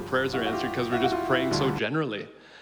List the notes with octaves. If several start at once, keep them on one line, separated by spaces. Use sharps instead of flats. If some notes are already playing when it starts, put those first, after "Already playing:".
Already playing: G2 D3 F3 F4 G4
E4 F#4
F#4
F4 G4
E4 F#4
F#4
F4
E4
D2 D3 G3 F4